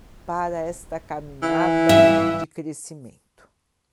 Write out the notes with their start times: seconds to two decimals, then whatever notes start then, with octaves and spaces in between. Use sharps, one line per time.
1.43 E3
1.89 E5